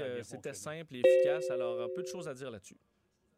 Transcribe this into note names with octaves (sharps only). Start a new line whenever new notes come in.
F#4 C5